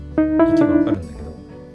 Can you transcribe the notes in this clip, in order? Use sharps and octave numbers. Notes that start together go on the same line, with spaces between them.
D#4
E4
D4